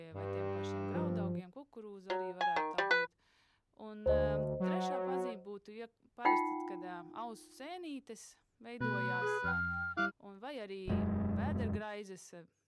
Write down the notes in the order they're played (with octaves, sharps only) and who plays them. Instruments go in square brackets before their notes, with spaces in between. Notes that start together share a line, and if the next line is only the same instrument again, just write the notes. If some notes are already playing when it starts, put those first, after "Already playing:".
[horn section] G2
[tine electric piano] F3
[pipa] F#3
G#5
D#3
G3
B4
[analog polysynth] D2 [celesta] C5 D#5
[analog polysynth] F#3
[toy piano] D#4 F4 F#5 G5
[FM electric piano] B2 A3 [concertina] B4
[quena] G#4 [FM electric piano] D#6 F#6
[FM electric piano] F2 G5 [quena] F6
[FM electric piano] G3 E4 [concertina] F5 D6 F#6 [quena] F6
[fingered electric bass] E1 F#2 G#3